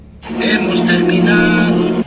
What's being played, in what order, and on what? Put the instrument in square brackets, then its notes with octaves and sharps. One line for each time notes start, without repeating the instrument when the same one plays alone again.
[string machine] F3 A3 A#3 D#4 F4 F#4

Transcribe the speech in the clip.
Hemos terminado,